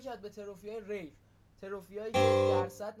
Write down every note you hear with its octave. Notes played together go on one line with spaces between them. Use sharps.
G2 C4